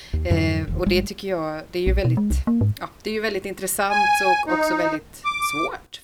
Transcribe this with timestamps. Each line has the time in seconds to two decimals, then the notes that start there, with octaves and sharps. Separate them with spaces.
0.13 D#2
0.30 F2 G#2 D3 F#3
0.68 F1 D#2
0.86 G1 G3 G#3
1.87 A#1
2.05 B2
2.17 G#3
2.30 C2
2.47 A#3
2.61 G#2
3.91 G#5
4.47 D#4
5.25 D6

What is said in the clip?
Mm. Eh, och det tycker jag, det är ju väldigt, ja, det är ju väldigt intressant och också väldigt svårt.